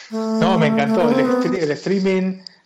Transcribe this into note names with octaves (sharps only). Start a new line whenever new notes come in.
A3
A3
A#3
C4
B3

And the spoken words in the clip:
No, me encantó el, el streaming